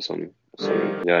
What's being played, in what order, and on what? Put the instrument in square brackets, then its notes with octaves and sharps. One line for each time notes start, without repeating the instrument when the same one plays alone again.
[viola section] D3 D#3 F3 [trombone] G3